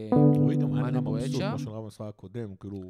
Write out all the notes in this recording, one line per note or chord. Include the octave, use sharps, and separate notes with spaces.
D3 B3